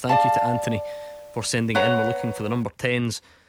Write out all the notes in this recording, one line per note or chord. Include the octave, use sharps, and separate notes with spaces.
D5 F5 A5
B4 C#5 F#5 A#5